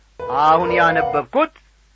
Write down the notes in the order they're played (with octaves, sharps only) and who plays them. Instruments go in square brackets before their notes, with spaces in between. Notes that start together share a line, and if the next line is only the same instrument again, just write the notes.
[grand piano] B4
A#4
B4
D5
F5
F#5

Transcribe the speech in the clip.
አሁን ያነበብኩት